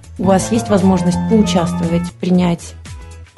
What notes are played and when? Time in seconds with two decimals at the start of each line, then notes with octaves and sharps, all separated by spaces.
0.19 A#3
0.24 A2 A3 A5
0.38 A2 A3 C5
0.54 A2 A3 F5
0.69 G2 G3 D6
0.84 A5
0.91 F2 F3
0.98 C5
1.13 F2 F3 A5
1.29 A4
1.43 D#5
1.59 D6
1.73 A5
1.89 A4